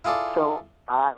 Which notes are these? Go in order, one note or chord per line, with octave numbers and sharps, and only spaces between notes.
E4 F4 G#4 A4 D5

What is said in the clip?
So I